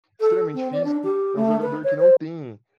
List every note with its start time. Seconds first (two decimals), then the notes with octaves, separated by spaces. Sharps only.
0.20 A4
0.53 C4
0.73 D5
0.84 D4
1.03 G4
1.36 A3
1.62 B4
1.84 C#5
1.99 C5